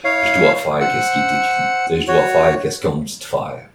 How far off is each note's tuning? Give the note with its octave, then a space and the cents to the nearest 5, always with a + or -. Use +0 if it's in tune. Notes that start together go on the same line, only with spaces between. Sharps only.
E4 -30 C#5 +0 F5 +0
C5 +0 F#5 +0 E6 +0
F#4 +0 C#5 +0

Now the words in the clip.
je dois faire qu'est-ce qui est écrit. Je dois faire qu'est-ce qu'on me dit de faire.